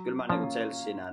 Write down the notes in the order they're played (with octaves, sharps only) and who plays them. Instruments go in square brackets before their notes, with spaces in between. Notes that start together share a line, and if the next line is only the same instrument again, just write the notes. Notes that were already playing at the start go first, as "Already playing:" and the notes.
Already playing: [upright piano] F#3
[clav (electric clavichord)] F3 [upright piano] A#3 C#4 F4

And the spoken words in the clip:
kyllä mä niin kuin Chelseanä,